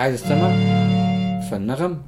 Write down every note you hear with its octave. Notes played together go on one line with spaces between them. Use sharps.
A2 D3 F#3 F5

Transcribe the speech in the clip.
عايز السمع فالنغم